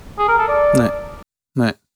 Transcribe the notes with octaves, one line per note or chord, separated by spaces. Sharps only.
G#4
A#4
A4
D5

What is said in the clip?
nee, nee.